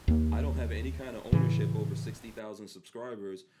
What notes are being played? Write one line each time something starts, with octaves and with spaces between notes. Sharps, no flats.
D#2 A#3
A2 C#3 E3